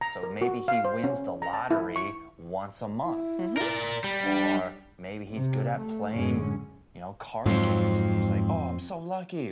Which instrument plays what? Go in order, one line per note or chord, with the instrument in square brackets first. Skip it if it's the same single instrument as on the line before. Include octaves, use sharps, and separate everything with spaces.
[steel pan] A#5
A#4
F#4
F5
C5
C#4
A#5
A5
E4
C#6
[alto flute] E4
[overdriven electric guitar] A#4 D5
G3
[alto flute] D4
[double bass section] C3
A3
F#2 A2 D3 G#3 C#4
[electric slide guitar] F2 F3 C4 [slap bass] G#2 F#3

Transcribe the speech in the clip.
So maybe he wins the lottery once a month. Or maybe he's good at playing, you know, card games and he's like, oh, I'm so lucky.